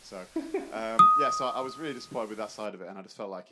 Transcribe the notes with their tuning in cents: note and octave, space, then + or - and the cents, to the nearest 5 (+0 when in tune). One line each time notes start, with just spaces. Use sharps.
D#6 +5